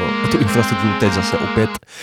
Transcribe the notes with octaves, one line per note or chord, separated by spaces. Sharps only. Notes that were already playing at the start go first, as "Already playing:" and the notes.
Already playing: A#3
G#3
A3
G#3 C4
A#3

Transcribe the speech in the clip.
o tu infrastrukturu teď zase opět,